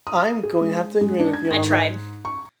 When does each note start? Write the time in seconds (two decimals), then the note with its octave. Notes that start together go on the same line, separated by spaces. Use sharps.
0.07 D#6
0.43 G#4
0.61 G#3
1.01 G#3
1.19 D4
1.33 G#6
1.50 G#2
2.25 C#6